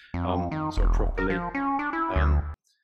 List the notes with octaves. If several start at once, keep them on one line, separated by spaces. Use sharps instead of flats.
F2
D#3
E1
A#4
F3
C#4
D4
E4
D2